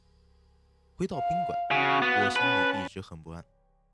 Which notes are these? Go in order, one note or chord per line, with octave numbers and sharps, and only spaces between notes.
F5
C#3 F#4 F#6
B3
C#4 B4 A5